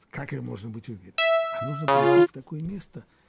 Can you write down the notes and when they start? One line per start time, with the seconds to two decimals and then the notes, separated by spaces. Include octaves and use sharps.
1.18 E5
1.88 C#3 F4